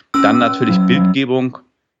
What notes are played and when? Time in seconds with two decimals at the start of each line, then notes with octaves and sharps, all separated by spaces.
0.14 C#4 E6
0.42 C#4
0.70 F#3
0.96 F#3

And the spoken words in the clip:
Dann natürlich Bildgebung